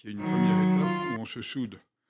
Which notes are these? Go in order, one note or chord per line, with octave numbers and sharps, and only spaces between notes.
D#3 F#3
F4